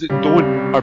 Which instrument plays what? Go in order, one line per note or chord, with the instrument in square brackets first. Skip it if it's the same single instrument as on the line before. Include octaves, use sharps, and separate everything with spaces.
[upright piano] C#3 [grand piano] G3
[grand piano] G3
C2
G3